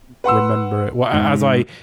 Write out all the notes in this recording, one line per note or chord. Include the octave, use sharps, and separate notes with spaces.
B4 F#5 C6 E6
G#2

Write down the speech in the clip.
remember it. Well, as I